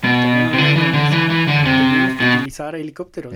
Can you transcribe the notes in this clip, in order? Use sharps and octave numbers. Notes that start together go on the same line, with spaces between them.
B2
C3
D3
E3
D3
E3
E3
D3
C3
B2